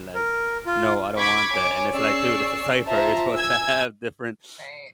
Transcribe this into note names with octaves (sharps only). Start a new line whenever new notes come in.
A#4
F4
B5 C#6 D6 G#6 B6
C#5 G#5 D6
C#4 G#4 D5 C#6 E6 C7
F4 C5 E5 A5 A#5
G#5 E6 G#6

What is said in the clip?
like, no, I don't want that. And it's like, dude, it's a cipher. You're supposed to have different Right.